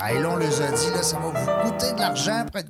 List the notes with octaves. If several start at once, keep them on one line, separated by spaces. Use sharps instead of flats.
F2 A#4
G1
A4
G1 A#4
A4
E2 A#4
E2
E2
G3 E5
D5
E2 E5
G3
D2 F5
D2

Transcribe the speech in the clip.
Et là, on leur a dit, là, ça va vous coûter de l'argent pour être